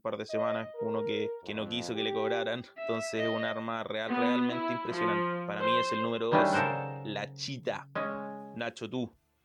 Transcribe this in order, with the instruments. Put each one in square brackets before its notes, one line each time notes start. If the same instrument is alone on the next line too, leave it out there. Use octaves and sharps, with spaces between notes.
[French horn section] D#5
A#4
F2
G4
[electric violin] E5
D#5
[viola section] B3
E4
F3
C5
[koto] D#3 F#3 G3 A3 C#4 D4
C#3 A4 A#4 C5 F#5
G#3 C#4